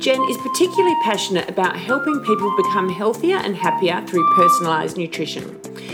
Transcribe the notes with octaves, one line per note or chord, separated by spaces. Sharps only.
C6
C6
A#5
F6
D#6
D6
A#5
C6
A#5
D6